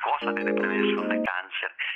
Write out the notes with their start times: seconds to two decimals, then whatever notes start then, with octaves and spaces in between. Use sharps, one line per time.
0.21 G#3 D4 F4 A#4 D5
0.41 G#4 C5
0.60 G#3 C4 F4 G#4
0.69 G4
0.79 G#4
0.98 A#3 D#4 C5 D#5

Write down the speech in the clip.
cosas desde prevención de cáncer.